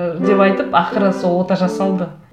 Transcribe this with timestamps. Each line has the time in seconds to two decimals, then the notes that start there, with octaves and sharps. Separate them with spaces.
0.19 F#3 C4 G4 B4 D5
0.90 G3 C4 G4 B4
1.60 A3 D4 A4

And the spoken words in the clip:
деп айтып ақыры сол ота жасалды.